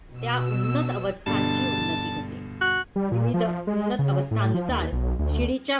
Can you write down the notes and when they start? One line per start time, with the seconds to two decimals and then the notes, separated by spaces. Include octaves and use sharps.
0.10 B2 E6
1.26 G2 B2 D3 A5
2.61 F#4
2.96 G3
3.12 A#2
3.34 F3
3.67 G#3
3.99 C#3
4.31 A2
4.54 F3
4.69 D#2
4.93 B1
5.19 D2